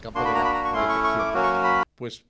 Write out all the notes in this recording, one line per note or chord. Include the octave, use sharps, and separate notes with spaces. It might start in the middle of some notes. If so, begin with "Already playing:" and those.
A#3 D4 F#4 C6
B5
A#5
B5
A#5
C#6
A3 C#4 E4 C6
C#6
C#6
D6
F#3 A#3 C#4 F#4
C#6
B5